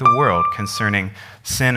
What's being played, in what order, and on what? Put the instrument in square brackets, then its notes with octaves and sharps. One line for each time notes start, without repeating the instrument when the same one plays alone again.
[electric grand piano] D6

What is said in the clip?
the world concerning sin